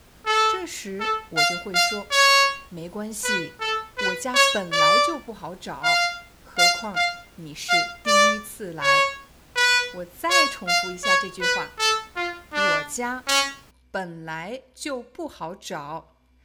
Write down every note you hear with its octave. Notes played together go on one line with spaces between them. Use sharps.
A4
A4
F5
F5
C#5
B4
A4
B4
C#5
D5
F5
F5
F5
F5
D5
C#5
B4
C#5
F5
C#5
B4
A4
F4
D4
C#4